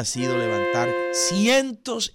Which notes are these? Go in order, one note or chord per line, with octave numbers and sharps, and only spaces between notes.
F4 C5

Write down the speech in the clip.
ha sido levantar cientos